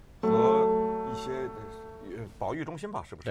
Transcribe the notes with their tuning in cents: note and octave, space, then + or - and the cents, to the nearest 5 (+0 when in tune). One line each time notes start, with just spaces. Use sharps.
F#3 +20 A3 +10